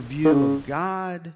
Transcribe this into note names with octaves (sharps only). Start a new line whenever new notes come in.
D#3
C#3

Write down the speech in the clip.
view of God